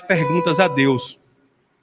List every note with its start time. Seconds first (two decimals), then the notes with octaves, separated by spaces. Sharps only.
0.15 B4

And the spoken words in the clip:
perguntas a Deus.